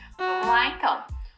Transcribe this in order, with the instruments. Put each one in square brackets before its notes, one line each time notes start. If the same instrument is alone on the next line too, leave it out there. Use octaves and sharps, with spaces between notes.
[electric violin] F#4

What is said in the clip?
Vamos lá então.